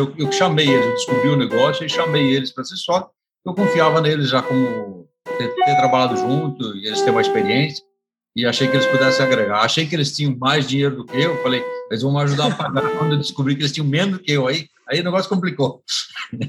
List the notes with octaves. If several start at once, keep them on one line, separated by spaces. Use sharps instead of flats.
G4
B4
B4
C5
B4
B4
B4
B4
F#4
G4
C5
B4
A4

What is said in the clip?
Eu, eu chamei eles, eu descobri o negócio e chamei eles para ser só. Eu confiava neles já como ter, ter trabalhado junto, e eles têm uma experiência, e achei que eles pudessem agregar. Achei que eles tinham mais dinheiro do que eu, falei, eles vão me ajudar a pagar. Quando eu descobri que eles tinham menos do que eu, aí, aí o negócio complicou